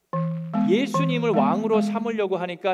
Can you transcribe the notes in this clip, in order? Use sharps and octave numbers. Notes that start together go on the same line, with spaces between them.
E3
G#3 B3
E3
G#3 B3
G#3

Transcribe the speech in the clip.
예수님을 왕으로 삼으려고 하니까